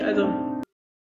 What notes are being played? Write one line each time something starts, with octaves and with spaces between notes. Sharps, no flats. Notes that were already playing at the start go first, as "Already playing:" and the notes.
Already playing: C4 D#4
D4
A3 C4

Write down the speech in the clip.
Also